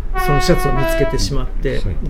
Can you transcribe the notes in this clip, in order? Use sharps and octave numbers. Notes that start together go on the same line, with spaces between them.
F#4
E4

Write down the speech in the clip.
そのシャツを見つけてしまって、うんはい。